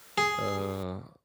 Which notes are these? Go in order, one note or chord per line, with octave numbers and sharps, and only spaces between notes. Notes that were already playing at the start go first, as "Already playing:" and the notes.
G#4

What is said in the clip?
Äh,